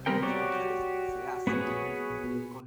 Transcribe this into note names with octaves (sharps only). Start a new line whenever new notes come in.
G3 B3 C4 A#4 G5
F#4 G4 C#5 D5
B3 F#4 G#4 B4 C#5